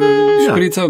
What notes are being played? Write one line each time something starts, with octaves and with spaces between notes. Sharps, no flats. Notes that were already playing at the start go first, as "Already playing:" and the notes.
Already playing: G#4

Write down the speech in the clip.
Ja. špricev ja.